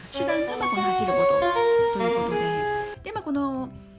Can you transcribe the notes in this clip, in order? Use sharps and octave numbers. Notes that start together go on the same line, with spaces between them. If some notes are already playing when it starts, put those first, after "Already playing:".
C#4
D5
B3
C#6
F#4
C#5
F4
A#4
A#3
G#4